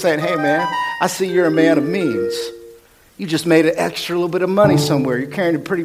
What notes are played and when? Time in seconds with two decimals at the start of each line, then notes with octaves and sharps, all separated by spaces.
0.21 D#5
0.38 G5
0.59 B5
0.72 A#5
1.29 G4
1.54 D4
1.80 A4
2.01 F4
2.13 A#4
4.64 D3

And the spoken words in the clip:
saying, Hey, man, I see you're a man of means. You just made an extra little bit of money somewhere. You're carrying a pretty